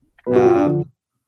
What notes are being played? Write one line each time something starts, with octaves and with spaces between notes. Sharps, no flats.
B2 F#3 B4
F#4
F4
D4
D3 F3